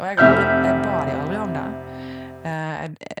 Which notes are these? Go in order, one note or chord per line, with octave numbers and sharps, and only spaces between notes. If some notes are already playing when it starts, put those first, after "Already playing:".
F1 C3 E5 F6 G6